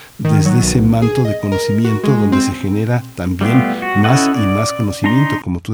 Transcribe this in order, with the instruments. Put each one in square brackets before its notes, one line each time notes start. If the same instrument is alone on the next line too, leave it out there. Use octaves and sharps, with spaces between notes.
[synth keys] D#3
F#3
B1
G#4
D#5
A#4
F#4
G#3
C4
[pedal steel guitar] G3 A3 B3 F4 G4
F#4
C#4 E4 A4 D#5 F#5
D5
D4 D#4 A#5 C6